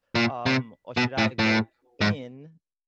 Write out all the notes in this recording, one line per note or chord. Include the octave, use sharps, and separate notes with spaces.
A#2
C3
B2
A2
A2
G#2